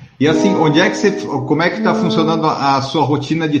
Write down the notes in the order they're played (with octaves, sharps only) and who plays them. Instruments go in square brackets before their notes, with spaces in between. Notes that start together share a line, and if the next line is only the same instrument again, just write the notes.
[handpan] B3 D#4 G#4
[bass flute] A3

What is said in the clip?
E assim, onde é que você, como é que está funcionando a sua rotina de